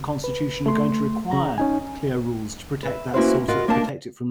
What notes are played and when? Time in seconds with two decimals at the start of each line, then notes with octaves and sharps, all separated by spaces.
0.24 B4
0.66 A3 C6
1.31 C#3 A#5
1.58 C#4 D#4 G#5
2.83 B4 E5
3.14 A#3 C#4 E4 F#4 B4 C5
3.48 F4 F#4 A#4 D#5 F5 F#5
3.68 A#3 D4 A#4 F5 A5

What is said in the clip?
Constitution are going to require clear rules to protect that sort of protect it from